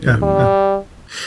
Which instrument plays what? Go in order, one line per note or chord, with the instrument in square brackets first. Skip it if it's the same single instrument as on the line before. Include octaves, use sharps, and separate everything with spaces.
[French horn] G3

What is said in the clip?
Ja, øhm. ja.